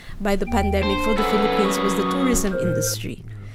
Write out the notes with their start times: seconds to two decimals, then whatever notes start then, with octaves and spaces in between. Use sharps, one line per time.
0.47 D#2 G5
0.83 D4 C5
1.17 F#2 G#4 A4 B4 F#5 E6
1.64 C#6 D#6
2.52 A#4 C5